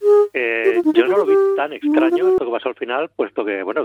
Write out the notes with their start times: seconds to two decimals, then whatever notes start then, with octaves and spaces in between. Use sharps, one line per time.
0.03 G#4
0.64 G4
0.75 F4
0.85 D#4
0.95 F4
1.06 F#4
1.16 G#4
1.26 G4
1.83 D4
1.92 D#4
2.01 E4
2.11 F4
2.19 F#4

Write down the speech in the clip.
eh, yo no lo vi tan extraño esto que pasó al final, puesto que bueno